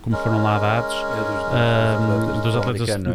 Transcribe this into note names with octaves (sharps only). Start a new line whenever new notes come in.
G#3 C#4 A#4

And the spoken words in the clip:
como foram lá dados é dos, dos, uh, atletas, dos atletas de